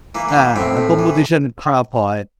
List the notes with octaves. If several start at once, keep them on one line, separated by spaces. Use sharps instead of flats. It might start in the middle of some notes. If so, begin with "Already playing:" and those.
E3 A#3
A#3
E3
A2 C4
A2
E3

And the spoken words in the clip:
হ্যাঁ কম্পোজিশন খারাপ হয়,